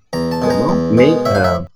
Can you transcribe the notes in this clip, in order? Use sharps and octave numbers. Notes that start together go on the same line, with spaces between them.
E2 A#5
A5
B2 G#3
A#5
E2
B2 G#3
A2 E5
F5
E5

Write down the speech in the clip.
évidemment, mais